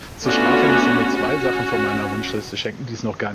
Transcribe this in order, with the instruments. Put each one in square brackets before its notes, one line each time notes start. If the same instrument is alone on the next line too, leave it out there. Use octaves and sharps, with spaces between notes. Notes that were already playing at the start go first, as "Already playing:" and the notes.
[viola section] A3 B3 C#4 D4 F4 F#4
C#4 F#4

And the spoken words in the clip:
zur Strafe müsst ihr mir zwei Sachen von meiner Wunschliste schenken, die es noch gar